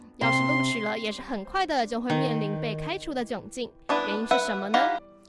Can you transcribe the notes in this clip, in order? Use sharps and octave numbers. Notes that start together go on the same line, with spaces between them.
C3 C6
D#3
B3 D4 E4 B4
B4 E5 F#5
D#4 E4 G4 F5 F#5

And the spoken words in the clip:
要是录取了，也是很快的就会面临被开除的窘境。原因是什么呢？